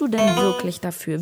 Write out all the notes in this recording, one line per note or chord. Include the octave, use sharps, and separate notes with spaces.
A3
F4
B3